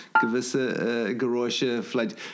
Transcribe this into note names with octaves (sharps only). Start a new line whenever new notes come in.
A5 F6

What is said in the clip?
gewisse äh, Geräusche vielleicht